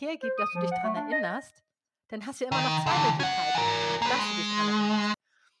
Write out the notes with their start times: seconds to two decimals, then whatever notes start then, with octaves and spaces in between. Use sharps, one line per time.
0.22 C5
0.38 D#6
0.55 F3
0.71 F#5
0.84 A3
0.96 D4
1.12 D#5
2.52 D#3
2.86 D3 E3
3.20 C#4 F#5
3.55 E3 A#4
4.02 A#3 B4
4.19 G#3